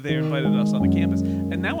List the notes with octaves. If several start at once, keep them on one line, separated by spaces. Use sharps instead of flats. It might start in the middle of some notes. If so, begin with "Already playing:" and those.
D#3
G#3
F#2